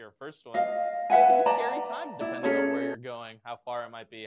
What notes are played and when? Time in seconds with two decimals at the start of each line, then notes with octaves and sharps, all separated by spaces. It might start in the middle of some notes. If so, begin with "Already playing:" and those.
0.54 D#5 F5
1.10 B4 E5 F#5 G#5
1.46 D5 A5 A#5
2.20 E4 D5
2.43 C#4 G#4 A4 C#5